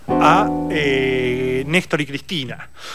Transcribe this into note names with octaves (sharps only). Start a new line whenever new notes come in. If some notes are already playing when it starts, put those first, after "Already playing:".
E2 B3 D4 F#4 C5 E5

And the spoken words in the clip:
a eh, Néstor y Cristina.